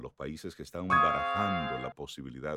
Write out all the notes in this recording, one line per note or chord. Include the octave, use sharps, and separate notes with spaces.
C4 G#4 F5 C#6 D#6 G#6